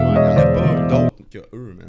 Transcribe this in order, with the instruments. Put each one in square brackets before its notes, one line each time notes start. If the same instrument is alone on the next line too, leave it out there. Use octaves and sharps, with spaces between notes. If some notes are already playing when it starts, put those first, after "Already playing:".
Already playing: [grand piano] E2 B2 E5 F5
G#3
C#5 D#5
C#5
E2 C5 D5
E2
B2 D5 E5